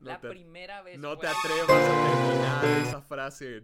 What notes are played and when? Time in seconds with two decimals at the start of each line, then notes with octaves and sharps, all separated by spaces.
1.27 A5 C#6 D#6
1.69 A#2 D3 B4 C5
2.07 C3 B4
2.62 B2 D3 D#7